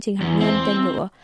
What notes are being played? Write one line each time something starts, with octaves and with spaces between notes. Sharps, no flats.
E2
C4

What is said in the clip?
trình hạt nhân tên lửa,